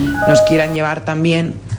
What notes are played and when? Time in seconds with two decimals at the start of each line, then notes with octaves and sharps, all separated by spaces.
0.07 F#6
0.14 G#5
0.22 D#5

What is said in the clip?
nos quieran llevar también